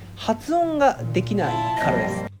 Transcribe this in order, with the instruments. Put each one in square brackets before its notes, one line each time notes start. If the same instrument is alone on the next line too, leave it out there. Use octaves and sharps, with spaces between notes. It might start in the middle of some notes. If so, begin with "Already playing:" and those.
[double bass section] A#2
[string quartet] E4 F4 A5
[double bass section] B1 G3 A#3 [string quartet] F3 C4 [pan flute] D#5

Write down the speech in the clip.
発音ができないからです。